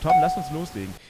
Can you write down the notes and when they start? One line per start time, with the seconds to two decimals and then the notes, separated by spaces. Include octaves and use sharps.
0.10 F#5